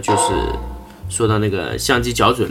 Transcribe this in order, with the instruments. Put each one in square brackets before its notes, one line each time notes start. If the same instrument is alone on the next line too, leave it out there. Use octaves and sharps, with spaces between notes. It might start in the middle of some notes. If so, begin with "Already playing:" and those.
[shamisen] E3 F3 A#4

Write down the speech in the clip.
就是说到那个相机校准。